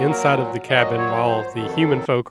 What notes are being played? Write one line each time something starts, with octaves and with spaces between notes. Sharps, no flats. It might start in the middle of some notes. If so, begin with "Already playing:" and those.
Already playing: A#2 F#3
A#4
A#2 F#3 D#5
C#5
C5
F2 D#3 F#3 A4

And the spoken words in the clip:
inside of the cabin while the human folk